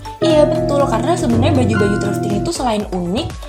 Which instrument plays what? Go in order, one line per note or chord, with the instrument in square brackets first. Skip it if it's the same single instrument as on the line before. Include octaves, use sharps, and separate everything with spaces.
[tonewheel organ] B2 E3 F4 [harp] D#5 G#5
[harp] G2
C6 F6 F#6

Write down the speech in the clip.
Iya betul karena sebenarnya baju-baju thrifting itu selain unik,